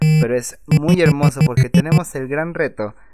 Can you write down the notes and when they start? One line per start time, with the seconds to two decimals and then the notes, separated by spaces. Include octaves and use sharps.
0.02 D#3
0.71 D#3
0.89 F3
1.06 D#3
1.23 D#3
1.41 D#3
1.57 C3
1.74 F3
1.92 D#3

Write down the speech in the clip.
pero es muy hermoso porque tenemos el gran reto